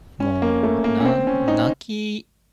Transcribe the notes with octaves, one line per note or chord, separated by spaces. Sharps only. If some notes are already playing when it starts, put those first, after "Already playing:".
C#4
A#3
A3
A#3
C#4
C4
C#4
D#4